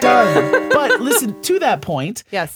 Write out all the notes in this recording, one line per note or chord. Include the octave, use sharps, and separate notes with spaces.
G3 D#4 C#5 D#5 F5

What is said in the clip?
done. But listen, to that point, Yes.